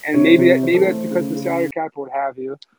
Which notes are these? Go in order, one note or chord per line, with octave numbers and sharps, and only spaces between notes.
C3 C#5
C5
C3 C#5
E3 C5
A4
A3 C5
C#3
C#3